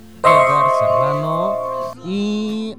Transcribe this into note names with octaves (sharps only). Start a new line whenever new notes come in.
C5 D#5 E5 C6 C#6